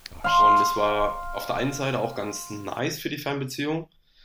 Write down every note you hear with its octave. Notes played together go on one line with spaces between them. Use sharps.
F5 C6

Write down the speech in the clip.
Oh. Und es war auf der einen Seite auch ganz nice für die Fernbeziehung,